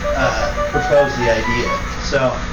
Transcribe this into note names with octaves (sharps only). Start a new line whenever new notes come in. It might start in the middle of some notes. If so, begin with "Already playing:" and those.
D5
C#5
D5
D5
F#5
G#5
A5
B5
C#6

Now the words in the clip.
uh, proposed the idea. So